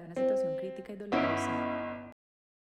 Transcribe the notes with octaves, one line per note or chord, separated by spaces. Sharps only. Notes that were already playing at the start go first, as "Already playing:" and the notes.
C4
G1 B3 C#4 D#4 E4 D7